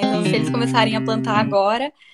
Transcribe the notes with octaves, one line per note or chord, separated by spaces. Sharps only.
G#3 C4
F3 G#3
D#3 F#3
C3 D#3
C3
C3
A#2 C#3